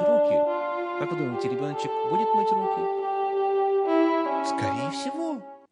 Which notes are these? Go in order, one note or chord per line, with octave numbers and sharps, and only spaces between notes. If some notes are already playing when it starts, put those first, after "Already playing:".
Already playing: D4
F4
G4
A4
G4
G4
E4
C#4